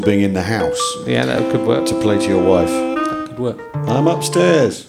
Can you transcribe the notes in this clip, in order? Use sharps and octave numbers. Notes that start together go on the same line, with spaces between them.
B4
B4
D6
C4 E4
D#4
A#4
D3
A5
F4
G#4
C6
F3